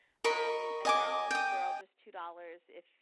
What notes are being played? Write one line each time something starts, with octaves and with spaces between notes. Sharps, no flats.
A#4 D#5 B5 C#6
D#5 G#5 D6
G5 D#6